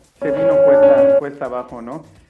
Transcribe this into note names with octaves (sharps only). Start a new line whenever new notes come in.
C#4
C#4
C#4
D4
C#4
C#4